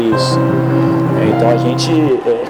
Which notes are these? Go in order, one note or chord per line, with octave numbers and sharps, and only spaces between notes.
C3 C5
E3 G3 C#4
C3
E3 G3 C#4
C3
E3 G3 C#4
C3
F5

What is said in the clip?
isso. É, então a gente é,